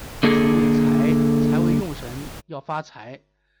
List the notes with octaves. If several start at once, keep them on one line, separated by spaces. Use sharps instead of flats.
D3 A#3 G#4 A4